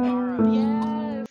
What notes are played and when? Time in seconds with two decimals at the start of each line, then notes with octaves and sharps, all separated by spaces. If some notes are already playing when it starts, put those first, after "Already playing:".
Already playing: B3
0.39 A3